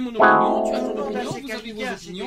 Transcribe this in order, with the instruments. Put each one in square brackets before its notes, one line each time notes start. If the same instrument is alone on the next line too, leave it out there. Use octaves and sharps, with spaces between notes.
[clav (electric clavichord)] G#3 A3 C4 E4 F#4 G#4